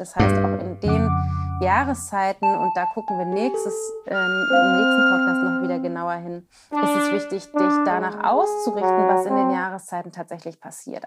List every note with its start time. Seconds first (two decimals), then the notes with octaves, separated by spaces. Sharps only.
0.19 G2
0.85 F2 C#3 F#5 D6
2.43 A5
3.08 G#5
3.32 G4
3.54 A4
4.14 F6
4.50 C4 C5 F5
6.73 D4
7.55 D4
7.90 G#3
8.34 G#4
8.81 F#3
9.29 C4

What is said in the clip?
Das heißt, auch in den Jahreszeiten, und da gucken wir nächstes, äh, im nächsten Podcast noch wieder genauer hin, ist es wichtig, dich danach auszurichten, was in den Jahreszeiten tatsächlich passiert.